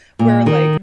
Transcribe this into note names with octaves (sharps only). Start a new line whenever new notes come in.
A#2
D#3